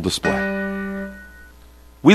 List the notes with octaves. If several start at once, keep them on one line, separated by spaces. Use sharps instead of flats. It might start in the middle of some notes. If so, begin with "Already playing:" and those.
G3 D5 F#6 A#6 D#7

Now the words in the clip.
display. We